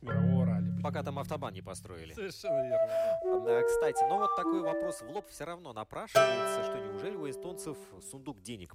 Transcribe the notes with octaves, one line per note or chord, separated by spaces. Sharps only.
G#2 C#3 F3
E5
E5
E5
F#4
A#4
G5
D6
E4
D5
G3 E5 G5